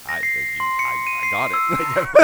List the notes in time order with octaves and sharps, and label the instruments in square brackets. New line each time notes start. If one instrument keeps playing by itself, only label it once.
[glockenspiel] A#6
C7
C6
C#7
D#7
C7
E6